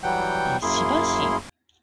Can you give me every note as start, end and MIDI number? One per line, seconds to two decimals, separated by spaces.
0.03 0.57 52
0.03 0.57 54
0.03 0.57 55
0.03 0.57 78
0.03 0.57 79
0.03 0.57 91
0.62 1.37 42
0.62 1.37 58
0.62 1.37 64
0.62 1.37 68
0.62 1.37 84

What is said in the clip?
えー、シバ神、